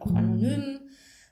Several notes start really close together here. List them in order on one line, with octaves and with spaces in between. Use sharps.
G#3 F3 A2 A3